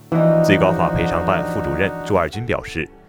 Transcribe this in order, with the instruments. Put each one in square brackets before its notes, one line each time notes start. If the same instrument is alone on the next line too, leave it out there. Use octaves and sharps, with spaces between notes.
[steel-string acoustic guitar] D#2 D#5 [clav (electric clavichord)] E3 [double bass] F3 [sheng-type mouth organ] D4 D#4 F#4